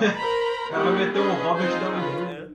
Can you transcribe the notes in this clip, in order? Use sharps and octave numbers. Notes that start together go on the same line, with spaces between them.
A#4 C5 A#5 B5
G3 A#3 D#4 E4 G4 F#5
C#4 D4 G#4 B4 D#5
C4 D#4 F4 G#4 C5
C#4 F4 B4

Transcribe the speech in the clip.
O cara vai meter um Robert Downey Jr.